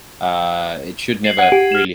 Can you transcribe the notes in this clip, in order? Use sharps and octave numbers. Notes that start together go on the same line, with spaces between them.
C7 F#7
F#5 G#6 D#7
G4
F6 E7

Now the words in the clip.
Uh, it should never really